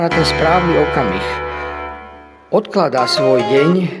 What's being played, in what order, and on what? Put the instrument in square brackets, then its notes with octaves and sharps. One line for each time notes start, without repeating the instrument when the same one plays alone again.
[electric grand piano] D2 B6 [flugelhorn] B4
[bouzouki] F4
D#5
G#4
C#4